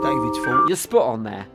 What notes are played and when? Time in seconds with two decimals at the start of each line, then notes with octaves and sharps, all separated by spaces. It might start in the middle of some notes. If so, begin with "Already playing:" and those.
Already playing: D#4 G4 C5 A#5 D6
0.44 G6
0.51 D6 F6